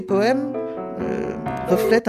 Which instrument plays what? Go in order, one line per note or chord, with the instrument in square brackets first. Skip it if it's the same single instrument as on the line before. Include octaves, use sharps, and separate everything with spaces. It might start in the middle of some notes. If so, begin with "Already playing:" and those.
Already playing: [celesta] F#4
[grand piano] B2
C4
[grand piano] E4 [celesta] A4
[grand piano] F#3
[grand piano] D2 [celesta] F#4
[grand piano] D2
C2
[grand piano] A3 [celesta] B4
[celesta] A4
G4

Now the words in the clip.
poèmes reflètent